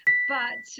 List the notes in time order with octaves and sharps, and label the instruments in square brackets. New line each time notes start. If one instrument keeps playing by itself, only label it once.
[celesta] B6